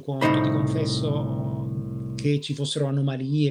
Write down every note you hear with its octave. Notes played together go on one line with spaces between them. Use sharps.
C2 A2 D#3 D#4 C5 B5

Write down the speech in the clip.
conto, ti confesso, che ci fossero anomalie,